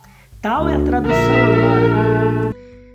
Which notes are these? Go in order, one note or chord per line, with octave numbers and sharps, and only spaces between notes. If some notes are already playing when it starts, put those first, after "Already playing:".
D2
A#1 A#4 E5
A#4
A3